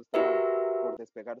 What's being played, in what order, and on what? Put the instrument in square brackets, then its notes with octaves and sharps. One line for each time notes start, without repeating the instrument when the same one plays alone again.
[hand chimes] E4 F#4 G4 A#4 B4 E5